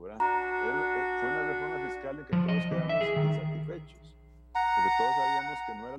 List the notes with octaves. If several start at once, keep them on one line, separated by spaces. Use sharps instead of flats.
D4 F#4 A#5
F3
D#5
E3
E5
G#4
D#3
F#5 A#5